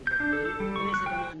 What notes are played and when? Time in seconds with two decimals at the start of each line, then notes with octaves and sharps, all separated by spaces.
0.07 G6
0.20 D4
0.33 A4
0.45 A4
0.60 G3
0.76 C#6
0.94 F#6
1.06 G5
1.18 C5